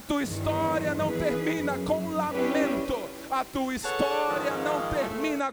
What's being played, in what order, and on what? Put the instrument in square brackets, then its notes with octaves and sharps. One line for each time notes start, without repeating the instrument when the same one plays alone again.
[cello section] E2 G2 D#3
E3 B3 G#4 B4
F#2
C#4 D4 E4 G4 B4
[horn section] G#4 A4 B4 C#5 F#5 A5
G#2 D#3 F3
A3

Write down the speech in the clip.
tua história não termina com lamento, a tua história não termina